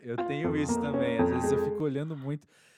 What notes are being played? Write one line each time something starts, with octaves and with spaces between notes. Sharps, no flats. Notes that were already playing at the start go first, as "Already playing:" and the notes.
F4
F2
A#3
C#4
F2
G#3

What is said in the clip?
eu, eu tenho isso também. Às vezes eu fico olhando muito.